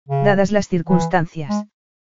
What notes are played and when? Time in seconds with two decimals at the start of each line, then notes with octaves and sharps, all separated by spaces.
0.08 C#3
0.87 E3
1.49 G#3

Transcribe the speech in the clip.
dadas las circunstancias.